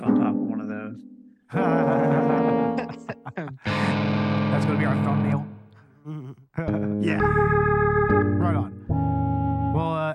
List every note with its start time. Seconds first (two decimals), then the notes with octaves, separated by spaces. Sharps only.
0.06 G3 G#3 B3 C4 D4
1.56 E2 A3 A#3 C#4
3.67 G#2 D3
6.68 G#2
7.20 D1 G#4
8.09 G2 A#2
8.89 E2 A2 D#3 C#4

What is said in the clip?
on top of one of those. That's going to be our thumbnail. Yeah. right on. Well, uh,